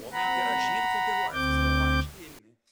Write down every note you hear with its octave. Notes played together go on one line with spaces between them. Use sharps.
F#5 A#5 B5
D2 C4 D6 G6